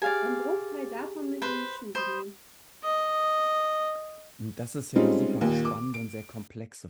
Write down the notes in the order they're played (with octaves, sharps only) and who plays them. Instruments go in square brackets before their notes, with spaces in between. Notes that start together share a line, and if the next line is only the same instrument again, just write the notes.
[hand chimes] G4 G#4 [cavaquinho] D5 F5 G#5
[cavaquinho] B4 C5
[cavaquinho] C5 [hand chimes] B5 D#6
[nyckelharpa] D#5
[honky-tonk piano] G3 G#3 C4 C#4 D#4 F4
D#2 A#2
D6
D7